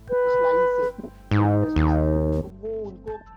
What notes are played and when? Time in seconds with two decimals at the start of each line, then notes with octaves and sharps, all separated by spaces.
0.09 B4
1.31 G#2 D#4
1.76 D#2